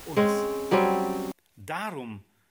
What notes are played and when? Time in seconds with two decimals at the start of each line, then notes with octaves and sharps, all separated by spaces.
0.17 G#3 C4 C#4
0.71 F#3 G3 C4 C#4